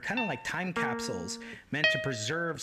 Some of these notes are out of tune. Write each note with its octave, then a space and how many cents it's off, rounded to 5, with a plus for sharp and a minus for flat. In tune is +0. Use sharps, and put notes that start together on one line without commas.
A5 +35
A#3 -10
D#5 +20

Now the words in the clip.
kind of like time capsules meant to preserve